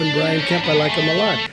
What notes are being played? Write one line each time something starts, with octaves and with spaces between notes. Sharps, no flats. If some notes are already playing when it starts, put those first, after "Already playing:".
Already playing: D4
C4
C#4
D4
B3
G#3
A3